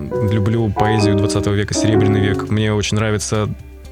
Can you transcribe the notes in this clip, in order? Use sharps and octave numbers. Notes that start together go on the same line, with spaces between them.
F#4 B4
G4 G#4 F#5 G#5 B5
G3 D#4 G4 D#7
C#4 D#4 E4
C#3 C4 F#4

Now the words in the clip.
люблю поэзию 20 века, Серебряный век. Мне очень нравится